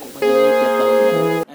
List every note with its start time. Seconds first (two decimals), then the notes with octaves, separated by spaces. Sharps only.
0.22 A#3 G#4 C5
1.12 E3